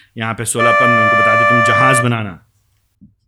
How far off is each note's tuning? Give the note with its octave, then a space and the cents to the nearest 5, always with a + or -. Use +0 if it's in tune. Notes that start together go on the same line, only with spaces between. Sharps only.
D5 +0 F5 -40